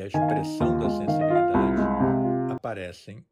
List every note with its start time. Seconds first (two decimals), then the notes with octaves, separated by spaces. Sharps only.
0.14 D#3 G#5
0.22 F5
0.29 G#5
0.38 D#4
0.60 D#2 F4
0.84 G#3 F4
1.07 D#3 F5
1.21 D#5
1.30 F4 F5
1.54 C2
1.77 G#3
2.00 C3
2.24 F4